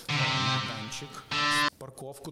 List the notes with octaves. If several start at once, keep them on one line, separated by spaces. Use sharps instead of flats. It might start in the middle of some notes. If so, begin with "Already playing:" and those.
D3
C3
D3